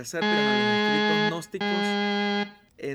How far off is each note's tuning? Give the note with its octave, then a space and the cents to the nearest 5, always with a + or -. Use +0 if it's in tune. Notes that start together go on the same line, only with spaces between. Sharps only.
G#3 +20
G#3 -30